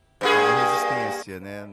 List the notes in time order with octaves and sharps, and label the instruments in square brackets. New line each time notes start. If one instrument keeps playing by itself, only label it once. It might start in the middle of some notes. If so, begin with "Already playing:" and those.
[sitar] G2 A#3 G#4